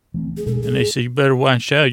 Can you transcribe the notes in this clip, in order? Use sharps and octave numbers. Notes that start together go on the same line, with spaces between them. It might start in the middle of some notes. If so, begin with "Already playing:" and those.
E3 A3 C4
G#4
B2 G#3 D4 A4
G#4